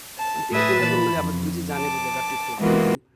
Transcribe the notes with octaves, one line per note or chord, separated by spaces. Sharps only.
A5
A2 G#4 B4 E5 D#6 A6
A#2 E3 A5 B5
F2
A5 D6
E3 G#3 A#3 B3 F4 F#4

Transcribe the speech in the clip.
अनि त्यही तिनीहरूलाई पनि मैले अब बुझी जाने बुझेका टिप्सहरू दिन्थेँ।